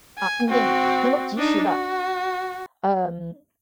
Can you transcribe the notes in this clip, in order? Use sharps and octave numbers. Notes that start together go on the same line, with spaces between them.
G#5
C4 F#4
D4 D#4
F#4